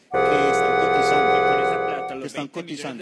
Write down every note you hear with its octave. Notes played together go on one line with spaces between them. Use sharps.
C2 F3 G#4 B4 D5 F#5